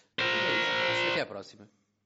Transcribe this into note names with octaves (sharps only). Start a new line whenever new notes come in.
A#4 C5